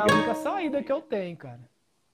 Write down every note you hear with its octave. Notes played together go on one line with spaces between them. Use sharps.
D#4 C#5